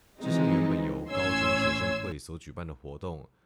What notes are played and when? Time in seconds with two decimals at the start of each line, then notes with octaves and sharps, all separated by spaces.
0.20 E3 F3 G#3 C4 D#4
1.09 A1 A2 C#4 C6 E6 G#6